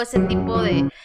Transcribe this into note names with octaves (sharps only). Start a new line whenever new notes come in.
F#3
F#2
F3
C#3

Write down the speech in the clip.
ese tipo de,